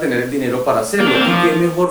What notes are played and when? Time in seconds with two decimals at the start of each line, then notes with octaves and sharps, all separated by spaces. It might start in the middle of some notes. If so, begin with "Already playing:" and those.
1.00 A#3
1.07 D4
1.14 C4
1.21 A#3
1.28 F3